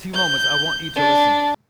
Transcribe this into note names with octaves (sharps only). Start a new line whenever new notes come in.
G6
D4